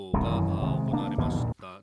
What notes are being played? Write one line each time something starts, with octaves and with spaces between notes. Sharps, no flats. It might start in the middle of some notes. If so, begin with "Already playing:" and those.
D#1 C2 F2 C3
F#2 D#3 E3
C3 D#3 F#3 G#3
A#3 D4
D#2 B2 D#3 F#3
A#2